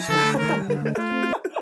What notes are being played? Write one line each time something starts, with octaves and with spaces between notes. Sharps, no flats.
D3 A4
A3
D#3 A#4
G3
D3
A3
A3 F4
C4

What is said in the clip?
Ich